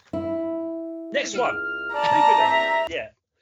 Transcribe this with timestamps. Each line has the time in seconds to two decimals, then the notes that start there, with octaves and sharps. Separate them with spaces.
0.13 E4
1.35 C#2 F6
1.94 D5 A5 A#5
2.39 E2 C4 E5